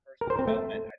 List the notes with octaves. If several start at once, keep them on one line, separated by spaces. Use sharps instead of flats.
A#4
C5
C4
A3